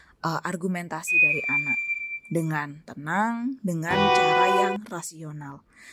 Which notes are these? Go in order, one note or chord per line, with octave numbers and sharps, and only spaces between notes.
D#7
D7
F#4 G4 B4